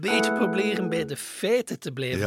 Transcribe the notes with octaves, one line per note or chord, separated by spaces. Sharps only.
A3 E4 G#4 A4 B4 F#5